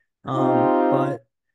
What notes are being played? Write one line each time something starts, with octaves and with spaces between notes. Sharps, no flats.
C4 D#4 F4 G4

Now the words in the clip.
Um, but